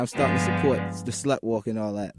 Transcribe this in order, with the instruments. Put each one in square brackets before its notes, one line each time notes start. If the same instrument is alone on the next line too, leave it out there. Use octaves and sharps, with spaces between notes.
[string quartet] G2 D3 F3 G#3 B3